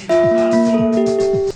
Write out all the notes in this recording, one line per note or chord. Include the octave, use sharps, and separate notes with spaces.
F4 E5
A#3
A#3
A4
G4
G4